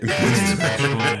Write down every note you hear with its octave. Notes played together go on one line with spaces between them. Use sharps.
F#4 D5
B2 A#3
G3
C#5 E5
C#3
A#4 G#5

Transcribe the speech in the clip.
Nee, das muss schon